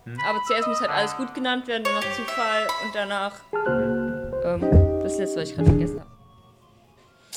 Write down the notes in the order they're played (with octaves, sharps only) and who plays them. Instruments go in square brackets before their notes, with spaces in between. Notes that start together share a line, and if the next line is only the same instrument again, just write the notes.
[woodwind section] B5
E6
D#5
D3
[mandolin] C#5
G4
E5
B5
[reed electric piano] G#4 A5 F6
C#2 C#3 A#3 F#4 C5 F#6
C2 C5
C#4 D#4 G4 D#5
F#2 E3 D4 G#4